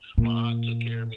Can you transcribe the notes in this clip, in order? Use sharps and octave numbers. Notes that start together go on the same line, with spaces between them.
A#2